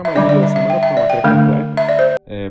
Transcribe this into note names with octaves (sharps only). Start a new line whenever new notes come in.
E5
D3 G3 D4 D5
D5
E5
E5
G5
E5
D5
G5
D3 A3 D4
E5
D5
C5